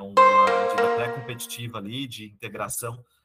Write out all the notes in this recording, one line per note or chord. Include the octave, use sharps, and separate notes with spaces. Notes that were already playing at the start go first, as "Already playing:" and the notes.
C5
A#3
A#3